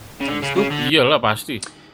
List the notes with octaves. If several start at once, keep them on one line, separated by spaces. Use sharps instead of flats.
C#3
D3
C#3
C#3
D3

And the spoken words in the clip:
Habis itu Iyalah pasti.